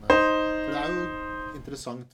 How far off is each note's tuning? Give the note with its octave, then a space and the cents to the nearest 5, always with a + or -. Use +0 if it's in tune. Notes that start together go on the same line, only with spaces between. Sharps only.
D#4 +0 C5 +0